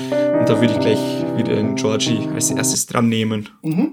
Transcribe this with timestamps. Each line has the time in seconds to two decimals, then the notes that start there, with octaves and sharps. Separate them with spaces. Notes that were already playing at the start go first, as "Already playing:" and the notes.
Already playing: C3
0.12 D4
0.33 E3 D#4
0.55 D4
0.76 C3
1.19 E3
1.63 C3
2.06 D#3
2.50 C3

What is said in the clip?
Und da würde ich gleich wieder den Georgie als erstes dran nehmen, mhm.